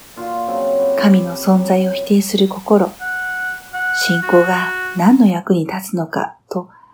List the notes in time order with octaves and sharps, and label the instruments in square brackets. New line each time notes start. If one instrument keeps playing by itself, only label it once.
[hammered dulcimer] A#2 F4 F#4 C6
C#3 F#3 C4
E4 F#4 G4
G4
F#3
[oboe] F#5
F#5
F#4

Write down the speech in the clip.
神の存在を否定する心、信仰が何の役に立つのかと